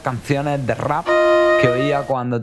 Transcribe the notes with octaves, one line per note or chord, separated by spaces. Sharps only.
F4 D#5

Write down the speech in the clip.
canciones de rap que oía cuando